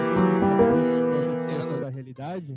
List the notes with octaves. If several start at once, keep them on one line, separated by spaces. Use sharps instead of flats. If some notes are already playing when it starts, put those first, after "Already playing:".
Already playing: E3 A#3 G4
F#3
G3
A#3
B3